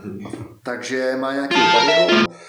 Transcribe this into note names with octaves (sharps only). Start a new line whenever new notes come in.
F4 A5
A#4
E5
A2 F4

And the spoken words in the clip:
Mm-hmm. Takže má nějakého buddyho.